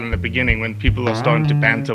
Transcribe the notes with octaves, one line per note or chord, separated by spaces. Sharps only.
F2
G#2
G#2
A2
D#3
D3
C#3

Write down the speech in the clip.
in the beginning when people are starting to banter